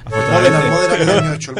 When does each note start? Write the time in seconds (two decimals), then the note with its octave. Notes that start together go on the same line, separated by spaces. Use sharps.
0.12 A4 C#5
1.19 E5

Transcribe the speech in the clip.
Modena, el Modena, que daño ha hecho el.